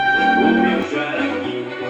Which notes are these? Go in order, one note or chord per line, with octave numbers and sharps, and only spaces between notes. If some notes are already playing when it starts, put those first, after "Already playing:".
Already playing: G5
G3 A#3 C#4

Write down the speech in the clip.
O meu jaraqui,